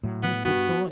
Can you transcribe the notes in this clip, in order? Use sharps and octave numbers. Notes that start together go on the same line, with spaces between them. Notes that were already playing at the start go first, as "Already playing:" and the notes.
A2 F#3
B3
G2 B3 F#4